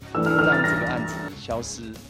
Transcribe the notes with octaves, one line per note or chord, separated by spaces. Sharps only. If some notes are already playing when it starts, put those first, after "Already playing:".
E3 A3 D4 E6
F6
F6
A6
A#6